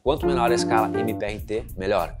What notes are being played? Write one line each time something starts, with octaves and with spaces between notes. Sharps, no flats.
F3 F4
F4
G2
F4
G2 G4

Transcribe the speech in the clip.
Quanto menor a escala MPRT, melhor.